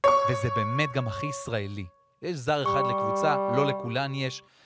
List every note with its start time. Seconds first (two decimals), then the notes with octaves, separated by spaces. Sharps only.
0.04 C#5 C#6
2.66 G3 C#6